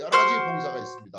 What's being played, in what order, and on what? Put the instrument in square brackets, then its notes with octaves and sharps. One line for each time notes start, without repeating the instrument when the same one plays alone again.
[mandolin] F#4 C5 F6